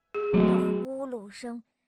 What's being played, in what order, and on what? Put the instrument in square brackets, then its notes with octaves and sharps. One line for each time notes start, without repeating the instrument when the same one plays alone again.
[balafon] G#4
[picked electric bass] F#3 A3 [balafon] F#4
[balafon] G#4